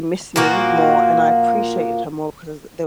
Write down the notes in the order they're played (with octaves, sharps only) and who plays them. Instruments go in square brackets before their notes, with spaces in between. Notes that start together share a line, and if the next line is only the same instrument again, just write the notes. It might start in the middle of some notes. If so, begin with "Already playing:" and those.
[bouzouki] A#2 F3 A#3 F#4